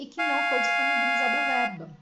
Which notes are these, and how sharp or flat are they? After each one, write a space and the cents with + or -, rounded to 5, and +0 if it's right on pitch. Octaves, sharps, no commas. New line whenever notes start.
F5 +0 G#5 +0 C#6 +0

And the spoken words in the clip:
e que não foi disponibilizada a verba.